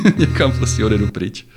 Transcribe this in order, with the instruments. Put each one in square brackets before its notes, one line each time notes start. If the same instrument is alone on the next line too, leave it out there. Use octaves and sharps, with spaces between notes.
[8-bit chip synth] E2 B2